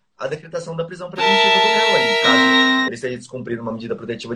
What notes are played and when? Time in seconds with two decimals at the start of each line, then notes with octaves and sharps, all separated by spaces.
1.18 A#4 E5 A5
2.23 C4 A#6